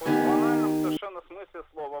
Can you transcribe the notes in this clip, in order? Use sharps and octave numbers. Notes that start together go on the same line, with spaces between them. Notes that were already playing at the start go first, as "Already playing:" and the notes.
D#3 B3 G4 G#5